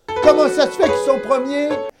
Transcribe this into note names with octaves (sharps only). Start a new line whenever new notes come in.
A4
B4
F#4 A4
C#5
G#4 B4
A4 C#5